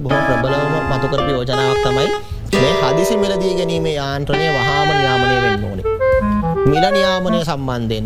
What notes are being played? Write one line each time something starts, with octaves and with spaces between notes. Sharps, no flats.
C3 C#4 E4 D5 D#5 G#5
F4 G#4 A5
C4 F4 D5
G#4
G4 G#4 A#4 B4 D5 E5
G4
A4
C5
G#3
E3
G4
F#5
C#5
A3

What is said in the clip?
බොහම ප්‍රබලවම මතුකරප යෝජනාවක් තමයි මේ හදිසි මිලදී ගැනීමේ යාන්ත්‍රණය වහාම නියාමනය වෙන්න ඕනේ. මිල නියාමනය සම්බන්ධයෙන්